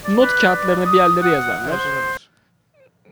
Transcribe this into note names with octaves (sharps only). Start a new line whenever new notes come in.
D5
B4
D5
D#6
F#5
C5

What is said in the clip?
Not kağıtlarına bir yerlere yazarlar. Evet olabilir.